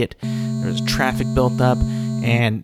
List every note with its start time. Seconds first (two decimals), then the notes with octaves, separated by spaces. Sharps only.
0.23 C3 A3